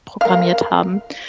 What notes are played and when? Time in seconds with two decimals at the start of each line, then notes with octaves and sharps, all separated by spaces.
0.21 A#4 F5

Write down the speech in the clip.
programmiert haben.